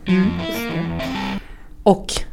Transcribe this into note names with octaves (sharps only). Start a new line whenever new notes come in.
F3
F2
E4
A#3
E3
E2
C4 E5
G3 A5